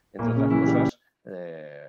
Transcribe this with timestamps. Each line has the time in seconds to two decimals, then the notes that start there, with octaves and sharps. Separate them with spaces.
0.19 A#2 A#3
0.35 C#3 C#4
0.50 E3 E4
0.67 G3 G4